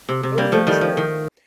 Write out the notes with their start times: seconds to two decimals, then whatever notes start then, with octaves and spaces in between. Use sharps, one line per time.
0.09 C3
0.23 C3
0.38 G3 A#3
0.52 F3 A3
0.67 D#3 G3
0.81 F3
0.97 D#3